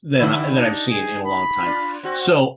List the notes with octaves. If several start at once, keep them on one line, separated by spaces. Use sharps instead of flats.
G2 D3 E4
D4 D#4
G#4
B5
D4 F4
C4 F#4